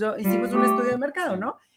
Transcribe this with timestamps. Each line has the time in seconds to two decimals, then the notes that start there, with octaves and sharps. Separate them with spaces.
0.24 G3 F4
0.53 A3 G4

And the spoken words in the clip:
Yo, hicimos un estudio de mercado, ¿no?